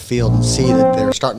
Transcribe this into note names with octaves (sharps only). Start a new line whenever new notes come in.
A#1
C4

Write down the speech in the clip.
field and see that they're starting